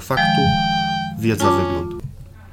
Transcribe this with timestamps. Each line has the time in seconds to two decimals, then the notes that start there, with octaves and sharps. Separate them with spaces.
0.17 D#3 F3 G#3 G5
1.40 C#4 F4 A5 D6